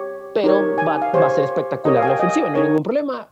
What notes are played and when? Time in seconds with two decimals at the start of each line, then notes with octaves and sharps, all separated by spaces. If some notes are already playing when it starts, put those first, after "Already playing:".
Already playing: G4 C#5
0.44 D#4 G4 A#4 C#5
0.78 G#5
1.02 F5
1.14 G4 C5 C#5
1.85 G4 A#4 C#5 D#5
1.97 F5
2.02 G#5
2.07 G5
2.20 D#5
2.55 D#4 A#4 C#5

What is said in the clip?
pero va, a ser espectacular la ofensiva, no hay ningún problema.